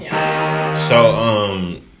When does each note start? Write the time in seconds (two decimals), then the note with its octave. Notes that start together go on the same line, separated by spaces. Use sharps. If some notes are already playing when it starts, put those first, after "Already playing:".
0.12 D#3 G4 A#4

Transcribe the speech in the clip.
Yeah. So, um,